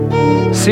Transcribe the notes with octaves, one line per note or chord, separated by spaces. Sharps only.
A#4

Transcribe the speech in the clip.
si